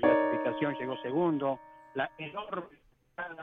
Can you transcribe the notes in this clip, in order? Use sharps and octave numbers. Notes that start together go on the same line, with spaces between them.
D#4 A#4 C#5 D5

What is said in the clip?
clasificación, llegó segundo, la enorme